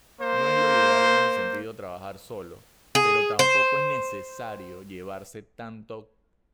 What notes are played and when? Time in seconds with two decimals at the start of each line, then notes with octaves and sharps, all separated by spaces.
0.21 A#3 C5
2.95 G#4
3.39 C5